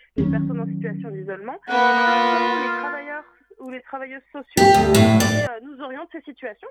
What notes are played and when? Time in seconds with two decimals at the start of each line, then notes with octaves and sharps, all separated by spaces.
0.18 D#3 F#3 C#4
1.68 A#3 B3 F#5
2.07 F4
4.57 G4
4.74 D2
4.94 A2
5.20 D5